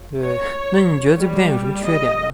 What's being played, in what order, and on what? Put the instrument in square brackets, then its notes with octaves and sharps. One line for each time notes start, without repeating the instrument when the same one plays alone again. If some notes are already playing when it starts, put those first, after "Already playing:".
[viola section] C#5
G3
D#5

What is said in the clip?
对，那你觉得这部电影有什么缺点呢？